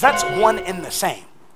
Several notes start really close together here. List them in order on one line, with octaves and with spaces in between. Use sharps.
F5 C5 F#4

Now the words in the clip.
That's one in the same.